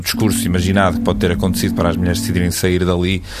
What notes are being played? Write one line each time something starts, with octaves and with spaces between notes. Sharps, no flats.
G#2 A#3 C#4
G#2
G#3 B3
G#2
G#2 A#3 C#4
G#3 B3
G#2
E3 G#3
G#2
F#3 A#3
G#2 A#3 C#4
G#2
G#2